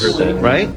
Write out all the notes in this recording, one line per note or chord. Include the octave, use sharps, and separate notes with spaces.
F#3 A#4
C#3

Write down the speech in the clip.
heard that. Right.